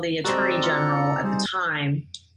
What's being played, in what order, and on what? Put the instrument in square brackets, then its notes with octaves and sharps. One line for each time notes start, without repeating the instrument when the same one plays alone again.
[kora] C4 D#4 F#4 [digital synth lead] G4 [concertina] A4 D5 A#5
[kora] F4 [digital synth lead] C#7
[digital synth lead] G3 [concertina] D#4 G#4 C5